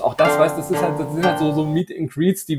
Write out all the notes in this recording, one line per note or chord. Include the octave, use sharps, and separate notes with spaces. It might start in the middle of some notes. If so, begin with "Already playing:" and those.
D5
D3 F3 C4 F5
D3 F3 A#3
A#2 F3 D4 G5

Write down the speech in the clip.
Auch das, weißt das ist halt, das sind halt so, so Meet and Greets, die